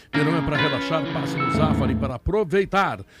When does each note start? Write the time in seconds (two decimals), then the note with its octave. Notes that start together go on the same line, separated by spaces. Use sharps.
0.14 C#3 A#3
0.55 C#4 F4 B4
1.05 C#3 E3
1.38 E6 C#7
1.54 D#2 G#2 A3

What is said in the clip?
Verão é para relaxar, passe no Zafari para aproveitar.